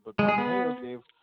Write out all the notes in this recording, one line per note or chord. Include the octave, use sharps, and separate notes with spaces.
G#3
G#4
B3